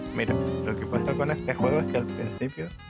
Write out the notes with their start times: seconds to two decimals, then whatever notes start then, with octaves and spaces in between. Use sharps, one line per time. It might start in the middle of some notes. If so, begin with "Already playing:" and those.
Already playing: G3 C4 D#4
0.28 F2 C3 G3 C#4
0.93 G#2 F3 A#3 F4 G#4
1.60 G2 G3 C4 F4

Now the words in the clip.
Mira, lo que pasa con este juego es que al principio